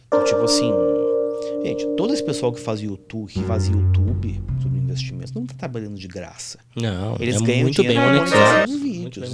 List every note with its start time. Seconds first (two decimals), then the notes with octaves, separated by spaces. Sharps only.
0.12 D4 A#4 C5 D5
3.36 F#2
4.08 G1
4.48 C3
7.96 C#4
8.31 A#4 C5 D5 D#5
8.48 A3 D#4